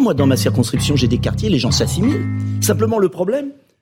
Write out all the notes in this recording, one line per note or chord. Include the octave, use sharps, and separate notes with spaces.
G#2 F#3
C2 G2 E3
E1 E2 C#3
G#2 C4